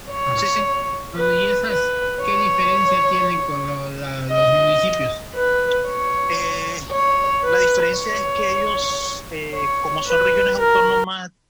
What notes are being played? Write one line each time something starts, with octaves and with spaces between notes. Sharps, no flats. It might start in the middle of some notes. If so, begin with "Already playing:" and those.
C#5
B4
B4
C#5
D#5
B4
C#5
C#5
B4
C#5
C#5
B4
A#4